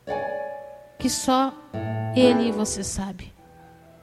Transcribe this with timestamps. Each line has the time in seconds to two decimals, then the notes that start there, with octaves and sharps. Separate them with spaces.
0.07 C#5 D5 F#5 G#5
0.99 D4
1.74 A2
2.19 C4 D4 E4 G#4 A4 B4
2.41 F#4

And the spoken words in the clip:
que só ele e você sabe.